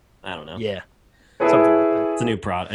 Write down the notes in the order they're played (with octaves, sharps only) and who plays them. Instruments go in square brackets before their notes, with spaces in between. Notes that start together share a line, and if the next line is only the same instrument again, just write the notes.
[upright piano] E4 G#4 A4 B4 C#5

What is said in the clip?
I don't know. yeah, something like that. It's a new product.